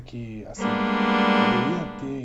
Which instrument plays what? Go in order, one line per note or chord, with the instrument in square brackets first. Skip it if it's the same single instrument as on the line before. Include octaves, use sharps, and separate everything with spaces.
[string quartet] G3 G#3 A#3 B3 D4